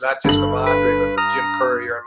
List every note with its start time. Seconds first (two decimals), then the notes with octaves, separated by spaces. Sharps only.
0.24 G1 G2 A4 F#7
0.67 B4
1.18 A#5 D#6 F6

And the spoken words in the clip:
not just from Andre, but from Jim Courier and